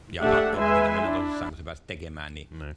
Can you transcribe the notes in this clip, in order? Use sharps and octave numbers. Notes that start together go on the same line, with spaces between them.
A3 D4 G4 E5 F#5
G#3 B4 E5 G#5 C6
D4 E4